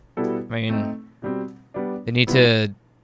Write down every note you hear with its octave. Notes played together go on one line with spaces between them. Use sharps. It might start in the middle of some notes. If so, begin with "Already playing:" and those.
B2 G3 B3 E4 A4
A3 C4 D#4
B2 G3 C4
G3 B3 D4
A#2 G3 B3 E4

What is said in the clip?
I mean, they need to